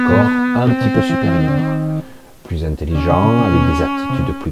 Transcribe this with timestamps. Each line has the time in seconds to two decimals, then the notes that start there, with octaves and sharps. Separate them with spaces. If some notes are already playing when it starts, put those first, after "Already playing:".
Already playing: B3
0.10 A2
0.66 A#2 C4
0.81 B2
0.95 E3
1.09 E3
1.24 E3
1.36 D#3
1.48 D3
1.59 D#3
2.95 D3 C#4
3.10 C#3
3.23 C#3
3.39 C3
3.52 B2
4.10 C3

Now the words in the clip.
corps un petit peu supérieurs, plus intelligents, avec des aptitudes plus